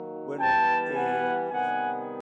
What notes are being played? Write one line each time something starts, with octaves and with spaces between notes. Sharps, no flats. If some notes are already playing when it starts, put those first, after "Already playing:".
Already playing: D#3 F#3 A#3
E3 G3 B3 G5 A5
F#5 G#5
C3 D#3 G3 B3 F#5 G#5